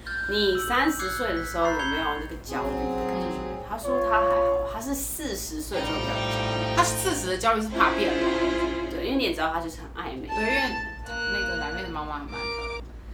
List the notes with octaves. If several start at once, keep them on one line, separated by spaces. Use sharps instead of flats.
F6 G6 A6
E6 F#7
D6 E6 F#6 G#6 C7 C#7
B6
A#5 B5 C#6 G6 A6 C7
G6 G#6 C7 C#7 F7 G7
F#3 C4 G#4
F4 C#5
A2 F3 G3 D#4 G5
C#4 D4 E4 F4 G#4 C5
A5 A6
A#3 F#6
A#4 D6